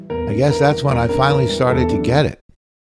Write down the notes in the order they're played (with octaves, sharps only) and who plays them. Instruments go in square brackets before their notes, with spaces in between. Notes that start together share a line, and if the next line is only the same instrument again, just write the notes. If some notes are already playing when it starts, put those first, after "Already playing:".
Already playing: [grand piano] E3 G3
[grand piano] E2 [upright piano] A#4
[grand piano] D4
[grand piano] E3 [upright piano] A#4
[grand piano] G3
[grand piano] E2 [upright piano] A#4
[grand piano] D4 [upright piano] A#4
[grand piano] E3 [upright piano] A#4
[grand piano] G3
[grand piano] E2 [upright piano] A4
[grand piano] D4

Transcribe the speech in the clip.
I guess that's when I finally started to get it.